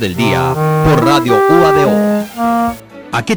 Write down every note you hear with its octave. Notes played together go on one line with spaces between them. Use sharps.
C3
D#3
E4
G4
G#3
A#3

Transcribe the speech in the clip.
del día por Radio UADO. Aquí